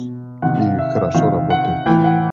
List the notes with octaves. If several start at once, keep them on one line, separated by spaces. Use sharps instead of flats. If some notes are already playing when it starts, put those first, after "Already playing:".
Already playing: B2
C3 D#3 F#5
F5
E5
E5
C3 D#3 F5
F#5
A2 E3 G5
F#5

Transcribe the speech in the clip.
И хорошо работают.